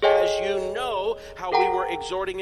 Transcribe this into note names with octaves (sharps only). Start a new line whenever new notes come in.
G#4 A4 C#5 D#5 G5 G#5
G#4 A#4 F#5 G5 A#5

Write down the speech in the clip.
as you know how we were exhorting